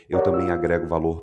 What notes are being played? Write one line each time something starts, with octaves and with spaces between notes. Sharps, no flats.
G4 A#4 C#5 D5 F#5
F4 E6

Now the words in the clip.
eu também agrego valor